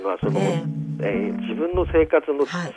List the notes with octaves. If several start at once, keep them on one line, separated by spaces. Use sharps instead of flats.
D3 D#3 A3 C#4
G3 A#3
F1 C#2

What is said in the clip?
うのはその、ええー自分の生活のはい。